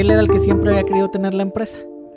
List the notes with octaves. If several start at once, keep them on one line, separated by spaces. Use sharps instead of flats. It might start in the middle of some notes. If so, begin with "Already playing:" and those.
Already playing: E2 A2
E4
G4
E4
G4
A5